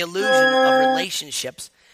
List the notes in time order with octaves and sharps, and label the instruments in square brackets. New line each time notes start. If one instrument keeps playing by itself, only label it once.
[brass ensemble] C4 [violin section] G#6